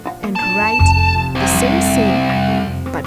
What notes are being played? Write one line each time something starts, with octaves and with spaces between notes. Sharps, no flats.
A5
C2